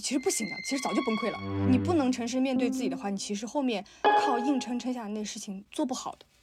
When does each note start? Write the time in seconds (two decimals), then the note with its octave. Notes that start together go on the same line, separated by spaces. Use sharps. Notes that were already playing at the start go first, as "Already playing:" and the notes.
0.13 C7
0.69 C#6
1.34 G2
2.56 C4
4.04 G#4 G#5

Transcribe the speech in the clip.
其实不行的，其实早就崩溃了。你不能诚实面对自己的话，你其实后面靠硬撑撑下来那事情做不好的。